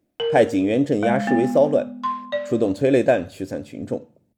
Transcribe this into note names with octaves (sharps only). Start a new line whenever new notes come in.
A#4
G#3
B3
C6
D5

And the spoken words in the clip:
派警员镇压示威骚乱，出动催泪弹驱散群众，